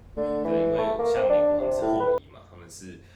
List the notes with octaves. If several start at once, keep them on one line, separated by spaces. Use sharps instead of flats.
D3
E3
A3
A#3
C4
D4
C3
A2
B4